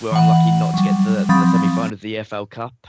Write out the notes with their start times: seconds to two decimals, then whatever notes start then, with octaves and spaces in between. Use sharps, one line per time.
0.12 E3 F#5
0.74 F#3 G3
1.29 F3 F#3 C4 B5 D#6 A6